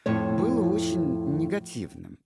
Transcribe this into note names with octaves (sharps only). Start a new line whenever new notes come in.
F2 A2 C#5